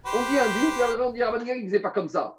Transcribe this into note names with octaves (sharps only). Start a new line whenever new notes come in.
G4 B4 C5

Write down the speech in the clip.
On dit un din, puis après on dit Rabban Gabriel, il faisait pas comme ça.